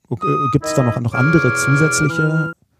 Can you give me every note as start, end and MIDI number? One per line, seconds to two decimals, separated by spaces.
0.21 0.51 87
0.62 0.94 51
0.62 0.94 63
0.62 0.94 64
0.62 0.94 75
1.13 2.05 40
1.13 2.05 47
1.13 2.05 73
1.13 2.05 86
1.13 2.05 89
2.09 2.49 52
2.09 2.49 89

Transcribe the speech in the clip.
Äh, Gibt es da noch, noch andere zusätzliche